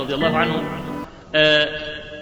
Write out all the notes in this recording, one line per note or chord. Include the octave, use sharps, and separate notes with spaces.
A#2 F3 A#3 A6 B6
D3 F#3 B3 D4
B3 D4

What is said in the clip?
رضي الله عنه آه